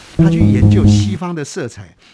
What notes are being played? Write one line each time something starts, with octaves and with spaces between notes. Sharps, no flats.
E3
G#2
G#2
G#2